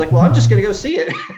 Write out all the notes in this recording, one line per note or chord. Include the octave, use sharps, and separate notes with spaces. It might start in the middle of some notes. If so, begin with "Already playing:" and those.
B2
F3
A#2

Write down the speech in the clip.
like, well, I'm just going to go see it.